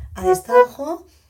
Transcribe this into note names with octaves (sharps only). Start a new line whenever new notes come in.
F#4
B4